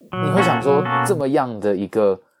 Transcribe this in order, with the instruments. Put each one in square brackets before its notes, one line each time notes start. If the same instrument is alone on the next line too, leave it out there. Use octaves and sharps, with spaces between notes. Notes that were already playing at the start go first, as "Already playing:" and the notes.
[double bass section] A#2 [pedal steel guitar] F#3
[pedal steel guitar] A#3 C#4 F#4 A4
[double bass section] B2 [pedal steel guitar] F#3
[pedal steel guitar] A#3 C#4 F#4 A4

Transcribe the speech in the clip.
你会想说，这么样的一个